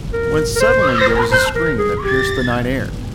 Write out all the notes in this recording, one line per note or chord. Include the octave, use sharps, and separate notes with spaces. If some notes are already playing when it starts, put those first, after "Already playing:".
A#4
A#4
C5
C5
A#4
C5
A#4
G#4
G4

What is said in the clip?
When suddenly there was a scream that pierced the night air.